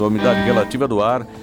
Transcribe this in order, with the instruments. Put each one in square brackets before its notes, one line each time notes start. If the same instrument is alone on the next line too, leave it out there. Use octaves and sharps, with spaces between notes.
[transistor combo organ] G3 [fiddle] D#4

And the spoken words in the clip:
A umidade relativa do ar